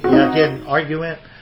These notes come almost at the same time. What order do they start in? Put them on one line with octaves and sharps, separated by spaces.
F#4 C4 D#4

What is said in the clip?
Yeah, again, argument,